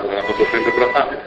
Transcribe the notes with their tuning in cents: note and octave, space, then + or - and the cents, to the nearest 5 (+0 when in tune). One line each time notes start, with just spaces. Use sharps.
G4 +0 B4 +0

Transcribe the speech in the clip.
но софрим бебраха.